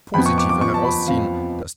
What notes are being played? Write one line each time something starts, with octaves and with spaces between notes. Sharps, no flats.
F2 F3 B3 B5
C#6
D6
D6
F2 F3 B3 C#6
A5
B5
F2 F3 B3 F5